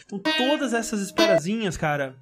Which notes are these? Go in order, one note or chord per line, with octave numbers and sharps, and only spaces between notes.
D#4
E4